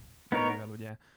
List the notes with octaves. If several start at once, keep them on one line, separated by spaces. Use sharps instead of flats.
B3 D#4 A#4 C#5